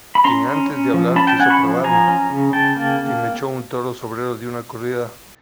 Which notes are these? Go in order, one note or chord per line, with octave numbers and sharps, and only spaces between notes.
B5
C#4 A#5 C6
C#4
C#4
F3
C#4 A5 B5
G5 A5
C#4 F#5 G#5
B5 C#6
F3
F3 G#5 A#5
C#4
C#3
C#3 G5 A5
A#3